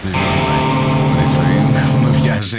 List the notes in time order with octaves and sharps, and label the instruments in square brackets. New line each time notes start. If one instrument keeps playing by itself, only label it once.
[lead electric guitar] D2 C3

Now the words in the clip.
Dois meses e meio. Mas isso foi uma viagem.